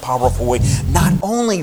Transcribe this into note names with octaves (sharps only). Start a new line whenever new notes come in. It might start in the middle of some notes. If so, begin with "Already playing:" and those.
F1
A#1 G2 C#3
E1
D3 E3 F#3 G3